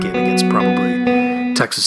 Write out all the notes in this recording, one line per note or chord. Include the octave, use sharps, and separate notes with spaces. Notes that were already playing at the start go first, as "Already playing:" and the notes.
Already playing: F#3
B3
B3
B3